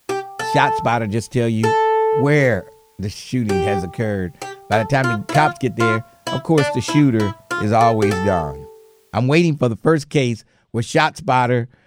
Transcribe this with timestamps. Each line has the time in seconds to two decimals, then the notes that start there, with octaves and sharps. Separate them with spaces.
0.09 G4
0.39 A4
1.63 A4
3.49 G4
4.42 G4
4.72 A4
5.04 F4
5.29 E4
5.35 F4
5.80 F4
6.27 E4
6.58 D4
6.88 E4
7.20 E4
7.51 F4
7.81 A4
8.02 G4
8.11 A4